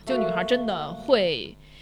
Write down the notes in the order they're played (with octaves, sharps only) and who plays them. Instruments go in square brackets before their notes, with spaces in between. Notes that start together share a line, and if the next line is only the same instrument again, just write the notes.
[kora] A3 A#3 F#4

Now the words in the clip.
就女孩儿真的会